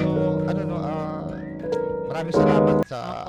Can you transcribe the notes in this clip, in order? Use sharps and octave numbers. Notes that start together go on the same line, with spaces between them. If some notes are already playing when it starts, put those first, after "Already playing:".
Already playing: G#1 F#2 D#3 B4 D#5
A#4 C#5
B4
A#4
D#2 D#3 G#3 B3 D#4 A#4 C#5
B4 D#5